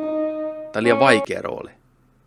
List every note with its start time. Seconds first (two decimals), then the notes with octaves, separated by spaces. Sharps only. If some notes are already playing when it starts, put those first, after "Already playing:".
Already playing: D#4
0.85 C#4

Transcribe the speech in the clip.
Tai liian vaikea rooli?